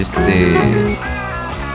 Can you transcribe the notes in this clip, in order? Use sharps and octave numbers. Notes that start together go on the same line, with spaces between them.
F2 F3 G#3 F#4
F#4
A#2 G#3 G#4